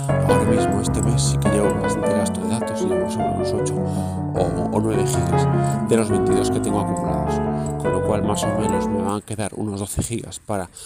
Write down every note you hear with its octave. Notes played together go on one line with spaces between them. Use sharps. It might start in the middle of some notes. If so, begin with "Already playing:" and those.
Already playing: C#3
F#1 C#5
F1 B4
F1
F4
F1
C#2
C#3
C#2
G#2 C#5
A1 B4
G#3 B4
A3 D5
F#2
A3
A3 C#5
F#3
D5
A3
F#1 F5
F#3 D5
D3 B4
F#2
F#2
D3
A1
A3
A1
C#3 F#4
F2 F4
C#3 G#4
G#3 F4
A2
G#3
G#1 F#4
G#1
G#1
F3
F3
D2
A3 G#4
D2
D2
F#1 B4
F#1
F3
B1 C#5
A3 A4
B4
A3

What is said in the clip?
ahora mismo, este mes, sí que llevo bastante gasto de datos, llevo sobre unos 8 o, o 9 gigas de los 22 que tengo acumulados con lo cual más o menos me van a quedar unos 12 gigas para